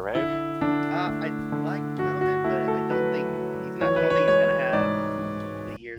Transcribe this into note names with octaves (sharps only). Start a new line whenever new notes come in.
D3 E4
D3 D4
A3
D3
D3 F#4
F#4
A3 E4
A4
F#3 B4
F#3
E3 C#5
B4
C#5
G#3 C#5
G#2 D5
G#2